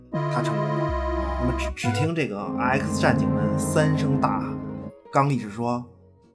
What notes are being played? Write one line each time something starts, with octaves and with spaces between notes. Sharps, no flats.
D3 E4 F4 D#5
C2
G#2 B4 F5 F#5
F#2 D3 D#3 G#3 A3 C4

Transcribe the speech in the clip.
他成功了。哦那么只只听这个 X 战警们三声大喊，刚力士说